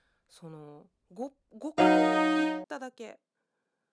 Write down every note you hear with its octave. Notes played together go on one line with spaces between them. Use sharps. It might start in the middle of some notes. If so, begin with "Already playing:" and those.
F#3 D#4 F5